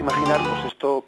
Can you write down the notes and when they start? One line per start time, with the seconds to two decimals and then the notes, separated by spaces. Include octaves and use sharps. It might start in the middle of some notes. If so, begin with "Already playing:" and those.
Already playing: D2
0.09 C5
0.16 D3
0.26 G4
0.34 F3 G#4
0.44 B4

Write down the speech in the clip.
imaginar, pues esto,